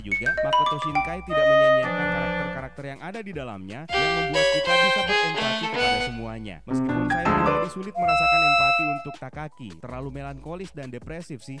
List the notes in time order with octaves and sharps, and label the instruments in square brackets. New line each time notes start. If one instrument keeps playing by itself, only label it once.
[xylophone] C#7
G6
D#5
B5
D6
D6
G5
[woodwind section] D#5
E3 F3 D4
[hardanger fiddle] G4 F5
C#5 B5
C5 G5
G#4
A3 A4
B3 F#5
[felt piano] C3
B2 D4
G5 G#6
D2 F3 G#3 A5 E6 E7
B4 D5 C6 D6
[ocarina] F5
[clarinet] E6